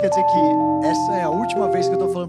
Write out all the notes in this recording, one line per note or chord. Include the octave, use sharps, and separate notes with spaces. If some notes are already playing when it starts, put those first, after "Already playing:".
Already playing: D5
A5
D#4
F5
A5
F4
F5
G4
G4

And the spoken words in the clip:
quer dizer que essa é a última vez que eu estou falando